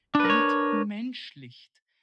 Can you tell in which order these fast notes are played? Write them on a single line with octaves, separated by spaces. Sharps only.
D4 B4 A#4 C#5